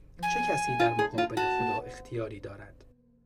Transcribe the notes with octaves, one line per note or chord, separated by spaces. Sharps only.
G#5
F4
G#4
F4
F#4 A5